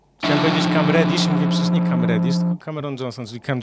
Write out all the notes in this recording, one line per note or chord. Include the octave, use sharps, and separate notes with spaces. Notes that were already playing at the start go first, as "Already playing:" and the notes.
F3 D4 D#4 E5